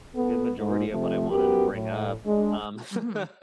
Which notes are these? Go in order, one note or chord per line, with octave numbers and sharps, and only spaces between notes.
B3 A4
G#2
C3 F3 A3
F#2 B3 F#4 G4 A#4
A2
G#3 D4